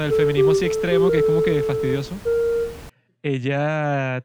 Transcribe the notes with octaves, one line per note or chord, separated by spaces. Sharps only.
A4
G4
A4
G4
A#4
A4
A#4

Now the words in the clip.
del feminismo así extremo, que es como que fastidioso. Ella